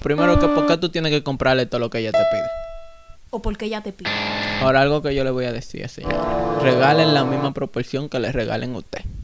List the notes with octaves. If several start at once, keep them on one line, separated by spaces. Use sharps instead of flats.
D4
E5
G#2 D4
A#2 D3 E3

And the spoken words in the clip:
Primero que, ¿por qué tú tienes que comprarle todo lo que ella te pide? O porque ella te pide. Ahora, algo que yo le voy a decir, señores. Regalen la misma proporción que le regalen a usted.